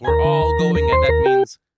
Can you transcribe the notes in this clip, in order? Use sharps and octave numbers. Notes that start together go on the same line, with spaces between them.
G#5
D#2 A#4 A#5
D3
D#2
F3
D#2 A#4 A#5
D#2 C5 C6
D#2 A#4 A#5
G4 G5